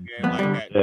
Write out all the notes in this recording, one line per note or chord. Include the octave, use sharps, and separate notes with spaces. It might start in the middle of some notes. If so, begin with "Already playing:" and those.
F2 B3
D3 G3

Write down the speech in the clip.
and like that, Yeah.